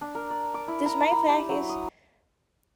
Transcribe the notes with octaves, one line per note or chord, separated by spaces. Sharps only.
D4
A#4
D5
D6
E4
A#5
B5
G4
F#3
D#6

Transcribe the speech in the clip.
Dus mijn vraag is: